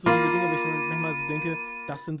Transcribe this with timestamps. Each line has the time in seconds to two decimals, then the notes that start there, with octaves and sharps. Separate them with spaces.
0.06 A#3 F4 B5 A6 D#7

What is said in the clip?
so diese Dinge, wo ich manchmal so denke, das sind